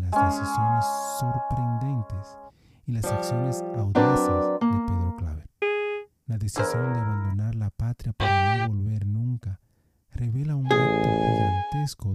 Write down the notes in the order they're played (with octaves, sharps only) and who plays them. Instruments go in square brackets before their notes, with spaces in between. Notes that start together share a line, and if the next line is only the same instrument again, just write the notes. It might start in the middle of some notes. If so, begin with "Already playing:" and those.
[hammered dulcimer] G#3 C#4
[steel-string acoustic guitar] F3 G3
F#3 C4 D4 A#4 B4 D5
A#3
[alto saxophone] G#4
[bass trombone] E2 [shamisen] D4 G#4 C5 [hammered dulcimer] E4 A#4
[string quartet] G4
[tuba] A1 [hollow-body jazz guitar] G#4 [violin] G#5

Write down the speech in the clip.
las decisiones sorprendentes y las acciones audaces de Pedro Claver. La decisión de abandonar la patria para no volver nunca revela un acto gigantesco